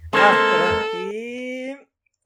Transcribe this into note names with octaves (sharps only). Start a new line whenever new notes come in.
G#3 A#3 C4 A4 C5